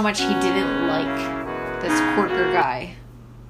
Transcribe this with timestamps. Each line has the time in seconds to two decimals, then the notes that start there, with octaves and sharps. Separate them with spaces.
0.18 F#3 B3 C#4 F#4
0.60 G#2 D#3 G#3 B3
1.03 C#3 F#3 A#3 E4
1.44 F#2 E3 G#3 B3 F#4
1.87 C#3 E3 B3 D#4
2.28 C#3 E3 A#3 F#4